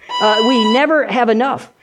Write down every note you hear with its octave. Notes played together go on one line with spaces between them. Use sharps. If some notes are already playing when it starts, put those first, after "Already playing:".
B5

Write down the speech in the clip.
Uh, we never have enough.